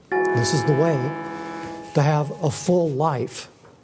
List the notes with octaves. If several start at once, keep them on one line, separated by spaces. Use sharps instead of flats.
C#2 G#2 E3 F#4 G#5 A6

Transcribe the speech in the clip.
This is the way to have a full life